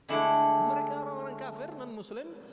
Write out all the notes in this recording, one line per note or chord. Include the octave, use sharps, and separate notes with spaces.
D3 G#3 A3 D4 E4